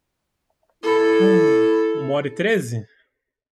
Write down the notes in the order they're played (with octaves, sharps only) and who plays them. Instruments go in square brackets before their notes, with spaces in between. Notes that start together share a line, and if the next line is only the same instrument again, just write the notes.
[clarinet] E4 [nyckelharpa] A4